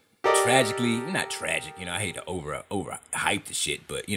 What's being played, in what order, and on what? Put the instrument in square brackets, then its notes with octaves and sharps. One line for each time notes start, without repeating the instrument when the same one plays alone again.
[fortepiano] G4 A4 A#4 D5 D#5